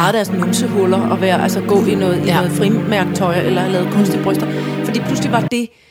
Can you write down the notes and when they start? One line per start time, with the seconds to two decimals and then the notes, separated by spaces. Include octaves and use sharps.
0.24 A2 F#3 A#3
1.82 G2 D3 F3
3.40 D3 G3 B3 D#4
4.99 F2 C3 D#3 G3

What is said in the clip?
blade deres numsehuller og være, altså, gå i noget, i Ja. noget frimærktøj eller have lavet kunstige mm. bryster. Fordi pludselig var det